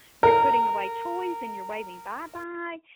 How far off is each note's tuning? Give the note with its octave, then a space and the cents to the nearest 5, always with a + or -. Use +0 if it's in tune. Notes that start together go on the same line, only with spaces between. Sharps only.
A#4 -20